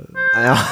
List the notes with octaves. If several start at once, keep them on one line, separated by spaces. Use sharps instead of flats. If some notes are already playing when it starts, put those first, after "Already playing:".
C5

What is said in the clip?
Ja.